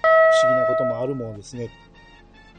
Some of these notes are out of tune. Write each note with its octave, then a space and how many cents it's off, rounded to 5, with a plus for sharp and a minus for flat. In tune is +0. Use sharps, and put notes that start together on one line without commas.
E5 -35